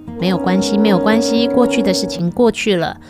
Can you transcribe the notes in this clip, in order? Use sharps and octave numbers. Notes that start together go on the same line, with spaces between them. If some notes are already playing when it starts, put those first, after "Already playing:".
B3 C#4 A#4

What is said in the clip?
没有关系，没有关系，过去的事情过去了。